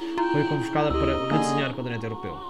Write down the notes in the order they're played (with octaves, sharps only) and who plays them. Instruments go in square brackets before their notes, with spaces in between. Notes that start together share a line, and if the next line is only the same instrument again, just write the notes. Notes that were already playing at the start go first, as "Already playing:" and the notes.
[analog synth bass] F4 [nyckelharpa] G5 [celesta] A#5
[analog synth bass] D2 [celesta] G4 E6 [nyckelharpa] D#5
[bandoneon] D3 G#4 [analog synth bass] A#3